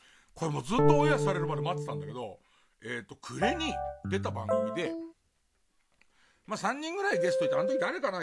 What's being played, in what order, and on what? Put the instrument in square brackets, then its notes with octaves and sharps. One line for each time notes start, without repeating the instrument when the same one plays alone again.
[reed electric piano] D3 A4
[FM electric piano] C#2 D5 F#5 G5
G2
A3 C5 E5
E4
[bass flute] C5